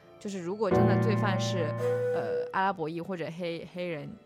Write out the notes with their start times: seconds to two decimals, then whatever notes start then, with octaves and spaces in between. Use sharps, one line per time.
0.71 A#2 F3 G#3 E4 F#4 B4 G5
1.79 B4 D#5